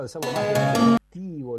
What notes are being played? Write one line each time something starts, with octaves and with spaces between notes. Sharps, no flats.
B3
G#3
C#3
A#3